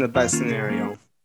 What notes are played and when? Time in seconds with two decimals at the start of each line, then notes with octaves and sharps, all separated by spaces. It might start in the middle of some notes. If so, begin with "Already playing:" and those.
0.15 F2 F4
0.33 D#3 A#3 C#4 F4
0.50 C3 G#4
0.68 F#3 A#3 C#4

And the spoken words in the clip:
the best scenario.